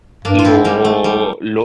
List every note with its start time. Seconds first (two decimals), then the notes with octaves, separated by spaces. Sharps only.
0.25 G2 A#3 D4
0.39 F4
0.45 C4 E4
0.64 G3 A#3
0.85 A3
1.04 G3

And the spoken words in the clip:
Lo,